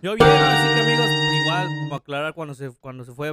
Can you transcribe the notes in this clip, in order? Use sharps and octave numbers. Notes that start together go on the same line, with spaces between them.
D3 D#3 G4 A#4 F5 F#5 A#5